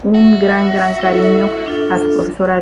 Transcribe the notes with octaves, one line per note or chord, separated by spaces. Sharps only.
F#4 E5
E4 A4
D4 F4 A4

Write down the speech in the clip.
un gran, gran cariño a su profesora